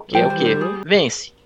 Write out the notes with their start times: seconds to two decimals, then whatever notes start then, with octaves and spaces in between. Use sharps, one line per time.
0.15 G3 G5
0.30 C5
0.46 C5
0.61 G#4